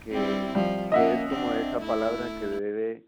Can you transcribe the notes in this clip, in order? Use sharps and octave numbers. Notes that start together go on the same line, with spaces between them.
G3 C4 E4
F3 G3
A#3 C#4 D#5 E5 F#5
C4 D4
A3 E4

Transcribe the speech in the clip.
que que es como esa palabra que debe